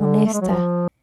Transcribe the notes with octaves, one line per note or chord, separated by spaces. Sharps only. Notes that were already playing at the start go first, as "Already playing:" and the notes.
Already playing: D3
A3
G#3
F#3
F3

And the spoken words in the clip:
honesta